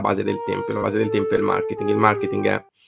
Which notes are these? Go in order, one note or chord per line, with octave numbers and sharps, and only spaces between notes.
A#4
A4
G#4
G4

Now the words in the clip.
base del tempio, la base del tempio è il marketing. Il marketing è